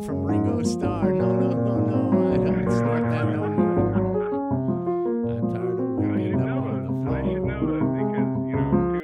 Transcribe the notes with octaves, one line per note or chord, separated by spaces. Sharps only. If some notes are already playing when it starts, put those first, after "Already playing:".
Already playing: G#3
F#2
G#2
A#3
F3
G#1
F#3
A#2
C4
A#2
G#2
C4
F#3
A#1
F#3
A#2
A#3
A#2
G#2
G#3
F3
G#1
F#3
G#4
C#4
C3
F3
F4
A#3
A#2
F3
F#4
C4
G#2
F#3
C3
C4
C3
C3
C2
F#3
C2
D#3
C3
G#3
C3
C3
C#2
F3